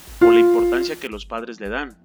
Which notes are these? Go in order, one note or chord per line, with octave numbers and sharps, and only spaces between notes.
F4